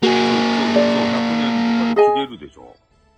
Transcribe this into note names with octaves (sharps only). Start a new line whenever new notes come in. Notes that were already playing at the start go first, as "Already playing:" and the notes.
A#3 F#4 G#4
D5
G#4 D#5 G#5